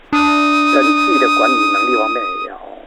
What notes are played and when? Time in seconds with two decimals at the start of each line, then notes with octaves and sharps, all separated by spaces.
0.13 D4 D#6